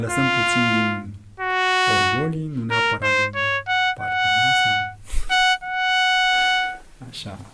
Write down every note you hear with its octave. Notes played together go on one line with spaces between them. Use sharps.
F4
F#4
A#4
C5
C#5
F#5
F#5
F#5
F#5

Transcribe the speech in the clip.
lăsăm puțin din orgolii, nu neapărat din partea mea, să Așa.